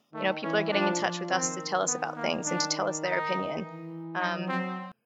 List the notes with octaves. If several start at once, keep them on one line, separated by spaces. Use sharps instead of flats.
D#3 A3
E3 C#4
F3 D4
F3
D#3 C4
B3
A#3
D4
D#4
E3
F#3 D#4
C4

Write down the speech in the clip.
You know people are getting in touch with us to tell us about things and to tell us their opinion um,